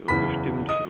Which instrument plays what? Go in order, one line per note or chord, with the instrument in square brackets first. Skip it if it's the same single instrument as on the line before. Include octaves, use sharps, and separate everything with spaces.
[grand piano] F#1 E2 C#3 E3 B5 B6
D#5 D#6